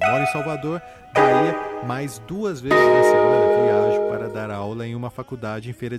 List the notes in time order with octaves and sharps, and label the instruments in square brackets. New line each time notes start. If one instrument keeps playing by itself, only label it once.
[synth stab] E5 F#5 D#6
D#4 G4 G#4 B4 D#5 G5
[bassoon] G#3 [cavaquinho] D#4 [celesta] F#4 A#6 [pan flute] A#4